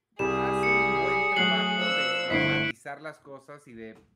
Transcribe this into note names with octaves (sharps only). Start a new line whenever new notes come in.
C2 G3 G#4 E7
C#7
F#3 A3 F#6 C7 F#7
F3 D5 E6
G1 D3 A3 E4 B6 C7 D7